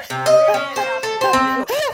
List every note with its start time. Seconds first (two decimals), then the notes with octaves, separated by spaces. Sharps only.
0.10 C3
0.26 D#5
0.54 C#4
0.76 C5
1.03 A4
1.21 C5
1.33 C4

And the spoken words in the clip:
very unhappy with you